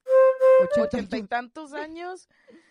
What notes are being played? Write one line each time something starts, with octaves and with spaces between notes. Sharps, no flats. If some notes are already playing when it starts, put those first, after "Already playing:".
C5
C5
D5